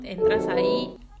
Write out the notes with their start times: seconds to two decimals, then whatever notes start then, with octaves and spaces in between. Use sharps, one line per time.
0.19 C3 D#3 F#3 A4
0.52 B4